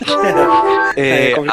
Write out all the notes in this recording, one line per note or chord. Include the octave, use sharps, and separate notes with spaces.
D4 B4
G4
E4 F4 A4 B4
A5 C#6
G4
G6